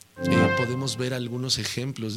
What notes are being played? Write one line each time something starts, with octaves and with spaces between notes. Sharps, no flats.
G2 D3 F3 C4 C5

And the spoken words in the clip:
eh, podemos ver algunos ejemplos